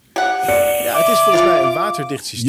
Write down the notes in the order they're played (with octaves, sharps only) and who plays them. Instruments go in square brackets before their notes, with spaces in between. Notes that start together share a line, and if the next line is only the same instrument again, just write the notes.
[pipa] G4 F#5
[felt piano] D5 C#7
[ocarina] E5 [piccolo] D6
[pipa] F4 F5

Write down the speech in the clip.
ja, het is volgens mij een waterdicht systeem.